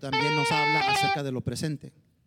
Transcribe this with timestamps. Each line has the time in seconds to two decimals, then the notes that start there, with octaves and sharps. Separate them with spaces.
0.13 A4
0.21 A#4
0.52 A4
0.81 G4
0.89 G#4
0.96 G4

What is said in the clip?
también nos habla acerca de lo presente.